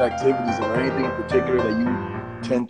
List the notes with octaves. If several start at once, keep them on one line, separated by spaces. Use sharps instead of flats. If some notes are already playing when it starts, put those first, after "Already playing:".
Already playing: F1 G5
F5
F2 C3
F5
G1 G5
C5
F2 E3 A#4
G4
F1 C5
E2 C3 D5
A1 C5
G2 F3
A#1
A#2